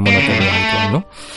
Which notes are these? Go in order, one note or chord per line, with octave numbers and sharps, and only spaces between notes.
A#3
C#3
A2
G3
A3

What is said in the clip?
monotonía habitual, ¿no?